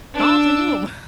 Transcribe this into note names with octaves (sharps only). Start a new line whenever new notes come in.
D4 E6